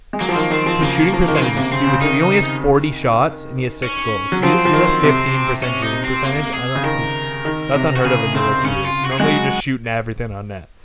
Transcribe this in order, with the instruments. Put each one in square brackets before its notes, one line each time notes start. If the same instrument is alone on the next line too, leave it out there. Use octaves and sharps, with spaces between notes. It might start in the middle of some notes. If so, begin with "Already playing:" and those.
[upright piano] G#3
[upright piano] F#3 [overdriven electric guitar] A#3
[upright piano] F3 [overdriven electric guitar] C4
[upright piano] D#3 [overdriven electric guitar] A#3
[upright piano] D#3 [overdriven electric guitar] C4
[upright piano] F3 [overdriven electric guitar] C4
[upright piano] C#3 [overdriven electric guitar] A#3
[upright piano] F3
D#3
[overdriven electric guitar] G#3
[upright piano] C#3 [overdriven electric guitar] A#3
[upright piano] C3
[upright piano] C#3 [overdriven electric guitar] C4
[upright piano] C#3
[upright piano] D#3 [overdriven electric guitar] D#4
[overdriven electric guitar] C#4
[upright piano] F#3
[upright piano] F3 [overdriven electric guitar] C4
[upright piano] F3
D#3
C3
[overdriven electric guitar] C#4
D#4
C4
A#3
G#4
[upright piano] C#3
[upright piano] D#3 [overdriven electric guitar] A#4
[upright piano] D#3
C3
[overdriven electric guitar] F#4
[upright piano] C#3 [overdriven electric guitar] G#4
[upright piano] C#3 [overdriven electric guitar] C4
[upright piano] C#3 [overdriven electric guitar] C#4
[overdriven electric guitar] F4
F#4
G#4
[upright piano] G#3 [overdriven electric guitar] F#4
[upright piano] F#3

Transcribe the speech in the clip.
His shooting percentage is stupid too. He only has 40 shots and he has 6 goals. He, he's at 15% shooting percentage. I don't like that's unheard of in the rookie years. Normally you're just shooting everything on net.